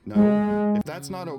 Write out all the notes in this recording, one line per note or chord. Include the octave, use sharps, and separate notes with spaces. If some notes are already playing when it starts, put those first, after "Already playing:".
G#3